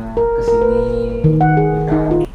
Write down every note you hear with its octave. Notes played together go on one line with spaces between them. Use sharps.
A#4
A#4
B4
D#3
F#5
G#4
D#4
F4